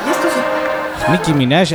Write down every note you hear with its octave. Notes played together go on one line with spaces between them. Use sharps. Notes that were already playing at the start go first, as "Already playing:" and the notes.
D#4 C5 D5
D#4 F4 G#5
E3 F3 A4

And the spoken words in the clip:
Y esto sí Nicki Minaj.